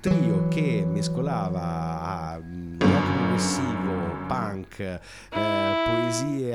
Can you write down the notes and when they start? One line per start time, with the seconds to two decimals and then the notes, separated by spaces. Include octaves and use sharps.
0.07 E3 F#3
2.81 G1 F#2
5.33 E4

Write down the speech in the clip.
trio che mescolava a, mm, rock progressivo, punk, eh, poesie